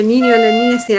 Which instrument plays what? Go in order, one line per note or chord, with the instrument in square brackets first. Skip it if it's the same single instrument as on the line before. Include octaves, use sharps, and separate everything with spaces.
[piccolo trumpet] F5